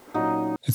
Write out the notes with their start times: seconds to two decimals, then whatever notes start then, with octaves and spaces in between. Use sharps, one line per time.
0.14 A#2 F#3 C#4 D#4 F#4